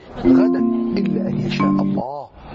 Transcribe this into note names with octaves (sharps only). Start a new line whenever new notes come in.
C4 F4
A#3
G3
D3
G3 D4